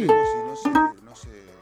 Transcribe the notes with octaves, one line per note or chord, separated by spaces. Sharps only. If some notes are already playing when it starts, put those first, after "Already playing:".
A4
D4
D#4